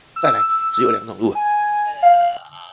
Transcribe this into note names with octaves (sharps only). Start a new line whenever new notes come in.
E6
G#5
F5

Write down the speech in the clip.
再来，只有两种路啊。